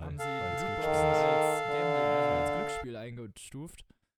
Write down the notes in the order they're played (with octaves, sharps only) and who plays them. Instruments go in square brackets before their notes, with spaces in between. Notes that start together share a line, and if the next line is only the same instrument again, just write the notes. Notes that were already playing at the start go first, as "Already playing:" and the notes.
[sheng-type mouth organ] A4 F5
[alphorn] D#3
D3